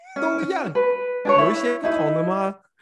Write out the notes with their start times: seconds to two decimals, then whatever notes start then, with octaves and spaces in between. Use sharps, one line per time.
0.16 C#4
0.75 B4
1.25 D4 G#4 C#5
1.38 E4
1.83 D#4 E4 D#5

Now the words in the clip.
都一样，有一些不同的吗？